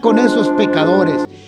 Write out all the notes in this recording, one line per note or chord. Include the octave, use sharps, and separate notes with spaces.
G#2 F3 G#3 D4
G#2 F3 G#3